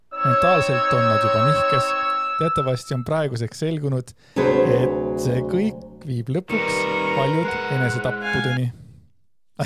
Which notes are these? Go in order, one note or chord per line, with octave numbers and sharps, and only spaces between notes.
C4 D#4 C#5 E6
D2 C3 F#3 G#4 B4 C5
D#3 G3 A#4 B4 C#7
G#3 F#5 F#6
F5 G#5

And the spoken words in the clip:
mentaalselt on nad juba nihkes. teatavasti on praeguseks selgunud, et see kõik viib lõpuks paljud enesetappudeni